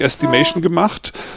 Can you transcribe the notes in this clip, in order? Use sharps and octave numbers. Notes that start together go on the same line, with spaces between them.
E4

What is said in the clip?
Estimation gemacht,